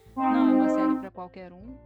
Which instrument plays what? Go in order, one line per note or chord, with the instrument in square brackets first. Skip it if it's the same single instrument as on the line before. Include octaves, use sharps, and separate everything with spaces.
[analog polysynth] C4 D#4